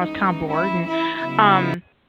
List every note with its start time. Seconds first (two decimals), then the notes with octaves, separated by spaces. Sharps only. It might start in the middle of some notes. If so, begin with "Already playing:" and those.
Already playing: E3 G#3 C#4 D#4
0.53 E4
0.88 E4
1.21 C#3 F#3 B3 D#4 E4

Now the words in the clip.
was kind of bored and um